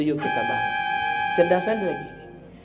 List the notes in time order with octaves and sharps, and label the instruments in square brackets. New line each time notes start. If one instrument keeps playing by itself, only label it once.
[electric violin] G5 G#5